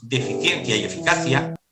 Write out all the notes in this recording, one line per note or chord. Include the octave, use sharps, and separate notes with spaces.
A2 D3 A#3 B3 G4 G#4
F#2 B2
E3 E4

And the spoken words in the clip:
de eficiencia y eficacia,